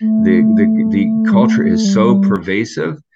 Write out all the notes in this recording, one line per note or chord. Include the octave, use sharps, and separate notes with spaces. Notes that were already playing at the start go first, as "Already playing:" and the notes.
Already playing: A3
G3
A3
A3
G3
G3